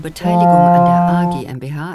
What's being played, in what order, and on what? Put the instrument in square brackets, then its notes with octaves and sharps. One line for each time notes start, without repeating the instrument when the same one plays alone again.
[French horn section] F3